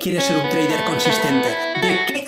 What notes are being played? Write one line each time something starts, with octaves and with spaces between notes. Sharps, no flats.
C#4
B3
A3
B3
B3
A3
B3
E4
F#4
A4
F#4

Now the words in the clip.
quieres ser un trader consistente. De qué